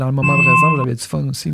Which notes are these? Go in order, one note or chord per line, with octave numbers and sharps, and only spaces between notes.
E3 F3 C6 E7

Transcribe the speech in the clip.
dans le moment présent où j'avais du fun aussi.